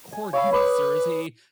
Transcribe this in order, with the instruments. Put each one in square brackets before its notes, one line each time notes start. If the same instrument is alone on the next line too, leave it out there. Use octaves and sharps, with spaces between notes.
[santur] G#5
[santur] C#5 E5 B5 [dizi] F5
[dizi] B4 [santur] B5 D6 D#6